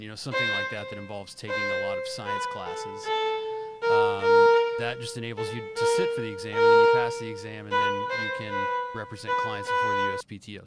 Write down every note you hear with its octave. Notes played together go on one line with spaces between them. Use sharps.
C5
C5
B4
A4
A4
A#4
A#4
A4
A#4
A#4
B4
C5
B4
B4
B4